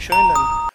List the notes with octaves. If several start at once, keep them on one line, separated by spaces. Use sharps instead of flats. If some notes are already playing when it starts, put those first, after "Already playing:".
A#5
D#6